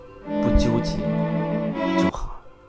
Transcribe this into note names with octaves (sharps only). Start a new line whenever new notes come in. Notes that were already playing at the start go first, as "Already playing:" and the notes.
E3 G#3 D4
E3 A3 D4
F#3 C#4 E4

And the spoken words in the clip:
不纠结就好，